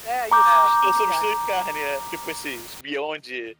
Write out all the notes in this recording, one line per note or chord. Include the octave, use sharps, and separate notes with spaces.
A#5 D6 G6